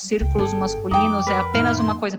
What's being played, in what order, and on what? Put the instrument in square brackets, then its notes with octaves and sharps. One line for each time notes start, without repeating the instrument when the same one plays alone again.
[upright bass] C#2 [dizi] G5
[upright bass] G1 [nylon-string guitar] G#4 A4
[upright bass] F2 [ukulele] D#4 G5 [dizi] D6
[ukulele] A#4 B4
[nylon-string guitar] A2 D#3 [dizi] F6
[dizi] C6